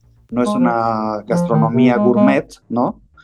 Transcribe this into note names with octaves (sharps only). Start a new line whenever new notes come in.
G#3
F3
F3
D#3
C3
G#3
G#3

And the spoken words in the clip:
no es una gastronomía gourmet, ¿no?